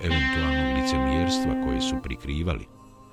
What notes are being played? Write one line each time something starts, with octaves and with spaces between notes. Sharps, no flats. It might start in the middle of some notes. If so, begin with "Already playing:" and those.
C4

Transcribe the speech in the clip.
eventualnog licemjerstva koje su prikrivali,